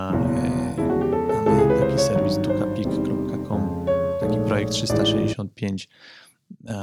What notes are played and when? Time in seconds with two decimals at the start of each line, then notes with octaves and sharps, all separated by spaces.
0.10 F#1 E2 B2 F#3
0.78 E2 C#3 F3 G#3 E4
0.90 F#4
1.01 G4
1.12 A4
1.29 A4
1.46 C#2 C3 E3 G#3 A4
1.58 G#4
1.70 B4
1.82 C5
1.98 C#5
2.15 G#1 G2 D#3 F#3
2.49 C5
2.84 F1 E2 C3 D#3 G3
3.52 F2 C#3 F3 G#3
3.87 C#5
4.21 A#1 G#2 F3 A3
4.90 A1 G#2 E3 G#3 D5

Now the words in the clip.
Mamy taki serwis tukapik.com, taki projekt 365